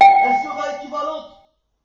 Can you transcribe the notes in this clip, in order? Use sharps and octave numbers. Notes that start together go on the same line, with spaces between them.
G5